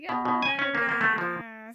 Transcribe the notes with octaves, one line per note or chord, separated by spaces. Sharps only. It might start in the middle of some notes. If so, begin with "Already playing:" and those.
B2
B2
G#5
C#4
A#3
A#3
A3
F3